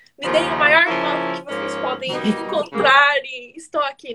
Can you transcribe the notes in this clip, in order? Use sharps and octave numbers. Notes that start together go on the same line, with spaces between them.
D#2 C#3 F3
C#3 F3 A#3 C#4 E4
G#2 F3 A#3 C#4
B2 G3 A#3 D#4
C#3 F#3 A#3